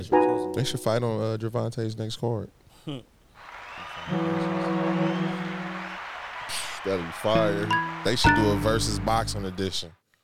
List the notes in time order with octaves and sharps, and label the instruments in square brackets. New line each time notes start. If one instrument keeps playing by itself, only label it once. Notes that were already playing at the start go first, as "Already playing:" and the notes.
[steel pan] D#4 F4 F#4 B4 G#5 A#5
[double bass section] E3 F#3
[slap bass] E3
[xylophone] B5 G#6
[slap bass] G#1 D3 D4 [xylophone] A#5 F#6 A6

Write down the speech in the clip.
Usher was hosting They should fight on uh, Gervonta's next card. That'll be fire. They should do a versus boxing edition.